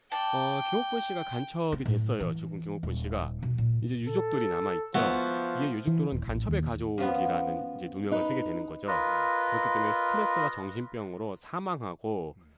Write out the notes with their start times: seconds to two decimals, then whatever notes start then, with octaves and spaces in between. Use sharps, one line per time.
0.12 D5 G5 A5
1.72 C4
1.86 A2
2.20 E3
2.83 D#1
3.43 B2
3.58 A#2
4.08 A4
4.95 F3 B3 E4 F#4
5.87 E3
6.12 D#1
6.28 A1
6.48 D#2
6.98 F#2 F3 B3
8.11 D#4 B4
8.88 F4 A#4 B4 D#5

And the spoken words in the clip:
어, 김옥분 씨가 간첩이 됐어요. 죽은 김옥분 씨가. 음. 이제 유족들이 남아있죠. 이에 유족들은 간첩의 가족이라는 이제 누명을 쓰게 되는 거죠. 네. 그렇기 때문에 스트레스와 정신병으로 사망하고